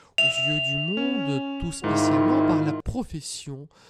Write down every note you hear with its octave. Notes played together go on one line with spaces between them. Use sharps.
E5 F7
C#4
G#2 D#3 E4 F4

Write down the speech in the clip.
aux yeux du monde tout spécialement par la profession